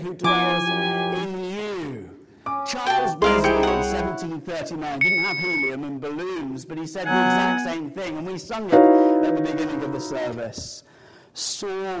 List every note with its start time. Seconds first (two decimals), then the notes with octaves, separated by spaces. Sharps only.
0.24 F3 B3 D#4 E4 G#4 G#5 D6
0.67 F#2 G4
2.46 C#4 D6
2.86 C3 F#4 G5 A5
3.22 C2 G#3 D#4 E4 C5 D5 F5 C6
3.44 G4 G#4 G5 C#7
3.63 C#5 F#5
3.88 E4
5.01 C#7
7.06 F#3 B3 F#5 G#5
8.72 D#4 E4 F#4 B4 C#5 F5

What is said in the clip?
who dwells in you. Charles Wesley in 1739 didn't have helium and balloons, but he said the exact same thing, and we sung it at the beginning of the service. Soar